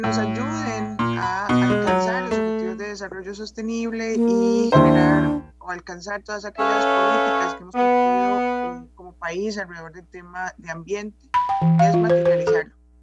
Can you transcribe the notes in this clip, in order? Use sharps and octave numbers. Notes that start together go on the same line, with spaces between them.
A2
A#2
B5
B2
G#3
F#3
A3
A#3
D#2 D4 E4 C5
C#4 A4 B4 C#5 E5 F5
B3
B5
G5
E3
F5
F4
C5
C5
A4